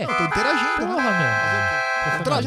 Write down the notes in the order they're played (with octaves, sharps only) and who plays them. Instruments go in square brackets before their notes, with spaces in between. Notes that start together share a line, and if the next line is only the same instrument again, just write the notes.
[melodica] B3 E5 C6 D6
G#4 A4 B4 G5
C5 E5 G5 G#5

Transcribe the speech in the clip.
Não, eu tô interagindo, né? Porra, meu. Fazer o quê? Profissionalismo.